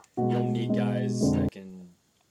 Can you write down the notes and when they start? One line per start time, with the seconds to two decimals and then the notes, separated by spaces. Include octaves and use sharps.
0.17 B2 G#3 F#4
0.69 B2 G#3
1.21 F2 D3 G#3